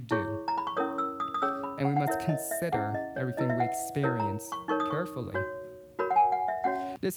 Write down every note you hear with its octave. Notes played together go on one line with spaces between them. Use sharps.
E4 G#4 C#5 C#6
A#5
B5
C#6
C#4 E4 A#4 C#5 D#6
E6
D#6
D#6
C#4 G#4 C#5 E6
B5
F#5
F#5
E4 A#4 C#5 E5
D#5
E5
C#4 E4 G#4 F#5
D#5
C#5
E4 B4 D#5
E5
F#5
E4 A#4 C#5
A#5
C#6
D#4 A#4 C#5 C#6
D#6
C#6
F#4 C#5
F#4 A#4 C#5 B5
F#5
G#5
F#5
E5
C#4 F#4 C#5 F#5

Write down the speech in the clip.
do and we must consider everything we experience carefully. This